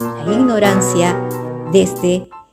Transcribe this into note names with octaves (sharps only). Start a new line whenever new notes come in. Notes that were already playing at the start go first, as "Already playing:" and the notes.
Already playing: A#2
G#3 C#4 F4 G#4
B2 F#3
B3 D#4 G4 A#4
D#3
G#3 C4 D#4 G4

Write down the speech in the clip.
la ignorancia, desde